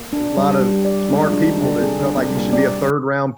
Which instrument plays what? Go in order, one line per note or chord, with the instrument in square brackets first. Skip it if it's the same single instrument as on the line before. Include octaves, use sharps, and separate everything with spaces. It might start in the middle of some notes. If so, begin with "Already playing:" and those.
Already playing: [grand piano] A#3
[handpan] D4
G3
G3
D5
[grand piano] G#3 [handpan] D4
[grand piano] F3
[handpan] D4
[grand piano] D#3
[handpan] D4
[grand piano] D3
[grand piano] C3 [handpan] G#4
[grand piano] D3
[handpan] D4
[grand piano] C3
[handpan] G3
[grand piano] A#2
[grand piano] C3 [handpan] D5